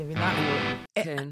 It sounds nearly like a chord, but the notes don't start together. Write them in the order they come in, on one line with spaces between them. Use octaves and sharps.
G#2 E3 G3 C3 B3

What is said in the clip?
מבינה? אני, אה, כן.